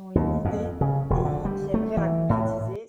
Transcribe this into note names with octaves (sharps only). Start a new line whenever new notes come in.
D#2
F2
C#3
E1
D3
G3
A3
E3
A2